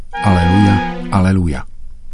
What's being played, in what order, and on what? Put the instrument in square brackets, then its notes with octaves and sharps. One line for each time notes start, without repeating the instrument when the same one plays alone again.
[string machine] F3 B3 [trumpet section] A#4 G#5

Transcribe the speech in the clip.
Aleluja, aleluja.